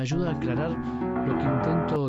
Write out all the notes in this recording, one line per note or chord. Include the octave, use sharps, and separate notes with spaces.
C#3
D#2
E3
D#2
B2
B2
F#3
B1
E2
E1
E1